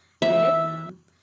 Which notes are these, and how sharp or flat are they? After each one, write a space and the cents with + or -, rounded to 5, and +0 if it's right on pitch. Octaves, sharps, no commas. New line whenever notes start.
E5 -5